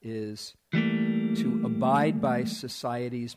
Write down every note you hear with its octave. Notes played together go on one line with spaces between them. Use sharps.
E3 G3 A3 A#3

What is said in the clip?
is to abide by society's